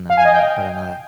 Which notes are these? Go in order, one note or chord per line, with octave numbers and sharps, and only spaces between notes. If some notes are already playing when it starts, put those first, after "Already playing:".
F5
G#5
D#5
G5